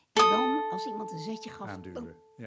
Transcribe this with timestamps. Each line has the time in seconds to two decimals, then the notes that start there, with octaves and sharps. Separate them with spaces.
0.16 A4 D#6